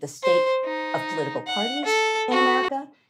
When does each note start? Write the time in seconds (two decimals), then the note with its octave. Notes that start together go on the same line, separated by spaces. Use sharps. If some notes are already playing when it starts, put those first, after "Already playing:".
0.23 C5
0.65 D#4
1.47 F#5
1.85 A4
2.31 F#4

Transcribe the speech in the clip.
the state of political parties in America